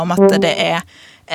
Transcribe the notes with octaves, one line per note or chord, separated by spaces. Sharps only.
G3